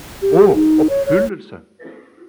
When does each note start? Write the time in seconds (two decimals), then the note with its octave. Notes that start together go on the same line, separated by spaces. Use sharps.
0.22 G4
0.55 D#4
0.89 C#5
1.06 C#5